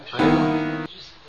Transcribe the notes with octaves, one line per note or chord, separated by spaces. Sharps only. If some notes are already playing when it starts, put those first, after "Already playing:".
D#3 A#3 B3 E4